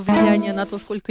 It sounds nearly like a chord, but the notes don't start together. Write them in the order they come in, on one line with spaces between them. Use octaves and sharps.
G#3 D#4 B4 E4 A3